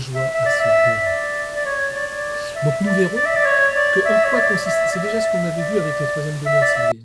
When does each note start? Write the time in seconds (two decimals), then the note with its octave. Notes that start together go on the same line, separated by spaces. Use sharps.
0.15 E5
0.34 E5
0.45 D5
0.60 E5
1.05 D5
1.55 D5
1.65 C#5
1.95 D5
2.10 D5
2.55 E5
2.85 D5
3.16 D5
3.25 E5
3.35 D5
3.46 C#5
3.76 D5
4.06 E5
4.24 C#5
4.36 D5
4.66 E5
4.91 D5
4.96 E5
5.56 D5
6.46 E5
6.61 D5
6.76 E5